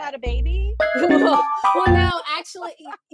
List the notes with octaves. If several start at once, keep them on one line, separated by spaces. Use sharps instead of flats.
A#1
D#5 E5 F#6 G#6 C7
C#4 F#4 A6
G#5 A5 D6
G5 B5 D6 D#6
A1 F2 A#2 F4 G5 A6